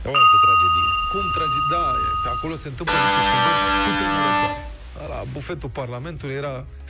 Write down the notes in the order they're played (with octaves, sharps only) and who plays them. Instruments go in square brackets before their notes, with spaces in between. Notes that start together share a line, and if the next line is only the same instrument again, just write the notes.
[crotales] D#6 F7
[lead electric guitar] D4 B4